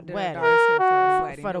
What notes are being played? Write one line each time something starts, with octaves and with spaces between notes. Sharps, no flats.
A#4
F#4